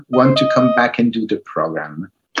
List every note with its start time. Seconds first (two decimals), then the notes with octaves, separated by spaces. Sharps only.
0.13 D#5
0.24 C5
0.36 D#5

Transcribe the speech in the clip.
want to come back and do the program.